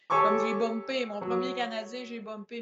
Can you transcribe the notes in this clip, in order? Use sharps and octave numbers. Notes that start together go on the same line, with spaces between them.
G4 A4 C#5 G#5 C#6 D6
F#3